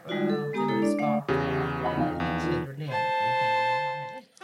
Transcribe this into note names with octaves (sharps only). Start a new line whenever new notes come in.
G3 G#3 D#4 F4 F#4 D5
A4
G#3 B3 G4 G#5 A#5 D#6
G#3 E4 A4 C#5
D4 D5
A3 D5 F5 F#5
E2 C#3 G4 A#6
D#5 F#5 B5
F2 D#4 F5
E2
D#3 F3
C5 A5